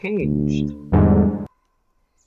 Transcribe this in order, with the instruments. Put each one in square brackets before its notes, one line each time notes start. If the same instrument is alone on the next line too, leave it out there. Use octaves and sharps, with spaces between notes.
[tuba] D2
[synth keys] E2 G#2 D3 [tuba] G3